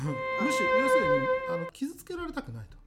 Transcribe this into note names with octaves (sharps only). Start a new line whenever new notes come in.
C5